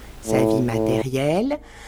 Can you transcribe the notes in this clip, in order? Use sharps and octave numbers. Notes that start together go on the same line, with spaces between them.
A2
A2